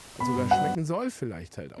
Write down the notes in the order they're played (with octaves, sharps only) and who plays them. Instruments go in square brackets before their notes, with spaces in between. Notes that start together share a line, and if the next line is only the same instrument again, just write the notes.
[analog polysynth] B3 [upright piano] B5
[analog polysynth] G2
[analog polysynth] F#3 [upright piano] F#5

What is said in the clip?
sogar schmecken soll vielleicht halt auch.